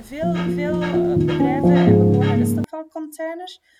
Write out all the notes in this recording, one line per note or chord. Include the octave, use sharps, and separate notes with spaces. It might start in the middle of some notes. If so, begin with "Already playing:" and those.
F3
F4
F3
F4
D#3
C#4
F3
G#2
C#3
A#3